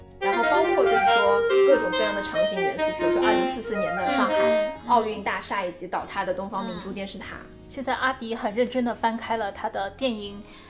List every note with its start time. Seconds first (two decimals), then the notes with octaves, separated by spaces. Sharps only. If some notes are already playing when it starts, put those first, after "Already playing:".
0.22 G4 C5
0.32 F4 F5
0.42 D#4 F5
0.53 F4 G4
0.64 F4 G4
0.75 G4
0.85 G4 F5
0.96 G5
1.07 A#4 F5
1.22 A#4
1.35 A#4
1.49 G4 C5
1.71 D#4
1.93 C5
2.35 D#5
2.56 G4
2.78 D#4
2.99 D#4 F4
3.22 C4
3.64 A#4
3.75 D#5
3.86 F5
3.97 G5
4.07 C4 F5
4.21 C5
4.29 D#4
4.35 G4